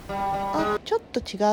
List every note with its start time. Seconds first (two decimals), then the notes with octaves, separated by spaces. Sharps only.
0.09 G3
0.34 G3
0.58 G#3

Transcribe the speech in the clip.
あちょっと違